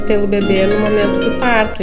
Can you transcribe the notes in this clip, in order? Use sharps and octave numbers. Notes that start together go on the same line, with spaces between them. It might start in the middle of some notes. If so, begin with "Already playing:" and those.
Already playing: C#3 G#3 C#4 F#4 C5 D#5 F5
A#2 G#3 D#4 G#4 F5
D#5
C#5
C5
C3 F#3 C4 D#4 A#4
D#5
F5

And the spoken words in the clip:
pelo bebê no momento do parto